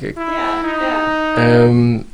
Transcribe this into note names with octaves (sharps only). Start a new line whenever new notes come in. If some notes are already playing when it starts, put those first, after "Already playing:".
E4
D#4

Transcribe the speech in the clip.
ik. Ja, ja. Ehm,